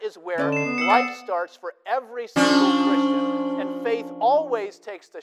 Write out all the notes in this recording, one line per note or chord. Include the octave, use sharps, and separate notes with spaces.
D3 C#4 D5 D#5
C7 E7
B3
E6 C7 C#7
D5 F#5
F3 C#4 D4